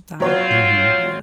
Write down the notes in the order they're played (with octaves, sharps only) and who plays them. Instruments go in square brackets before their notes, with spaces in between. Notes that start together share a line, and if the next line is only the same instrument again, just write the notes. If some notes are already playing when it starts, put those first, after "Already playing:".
[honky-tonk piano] F#3 C#5 F#5 [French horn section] C4 F4